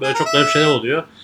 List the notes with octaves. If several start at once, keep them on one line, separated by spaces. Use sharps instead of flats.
G#4
A#4
E5